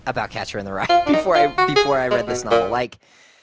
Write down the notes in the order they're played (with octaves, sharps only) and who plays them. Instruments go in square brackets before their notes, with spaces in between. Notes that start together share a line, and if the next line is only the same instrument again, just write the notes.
[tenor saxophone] F4
D4
D#4
F4
F#4
G#4
G#3
B2
A#2